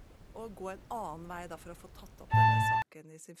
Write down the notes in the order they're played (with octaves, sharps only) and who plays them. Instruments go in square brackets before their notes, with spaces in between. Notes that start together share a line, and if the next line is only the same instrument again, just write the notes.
[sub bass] A2 [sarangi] A5